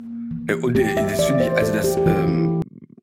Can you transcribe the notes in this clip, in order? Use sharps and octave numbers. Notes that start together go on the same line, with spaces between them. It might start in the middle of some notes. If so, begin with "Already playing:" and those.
Already playing: A#3
E3
A3 G4
E5
E3 D5
C5
A3 A4
G4
G4
E3 F4
E4